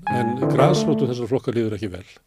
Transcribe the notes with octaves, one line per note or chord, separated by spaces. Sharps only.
G#2 G#5
D3 E3 C4
C#2 D3 F4 A#4 D5
A3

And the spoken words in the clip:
En græsrótu þessar flokkar líður ekki vel